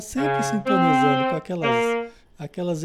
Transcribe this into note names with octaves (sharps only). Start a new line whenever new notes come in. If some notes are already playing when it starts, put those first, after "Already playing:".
C#3
C4
A#3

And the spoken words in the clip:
sempre sintonizando com aquelas, aquelas